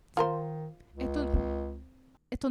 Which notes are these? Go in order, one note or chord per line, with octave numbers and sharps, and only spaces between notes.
D#3 F4 A#4 C5
C#2
C4